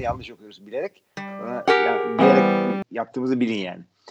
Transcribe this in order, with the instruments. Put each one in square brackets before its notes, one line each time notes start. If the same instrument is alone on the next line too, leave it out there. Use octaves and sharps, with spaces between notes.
[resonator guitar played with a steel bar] G3
[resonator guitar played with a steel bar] G4 A#4 F#5 [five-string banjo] G#4
[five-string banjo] E3 B3 C5 [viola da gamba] G3